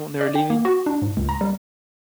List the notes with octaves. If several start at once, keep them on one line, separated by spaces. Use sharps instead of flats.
D5
G5
A#3
F#4
D4
G#2
C#2
A#5
G3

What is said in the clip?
when they were leaving,